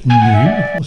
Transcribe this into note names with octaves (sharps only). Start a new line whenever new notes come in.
G#5
F#5
E5
D5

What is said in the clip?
nu och